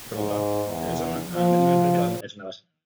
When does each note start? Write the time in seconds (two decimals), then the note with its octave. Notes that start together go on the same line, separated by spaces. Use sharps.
0.16 G#2
0.69 E2
1.34 F3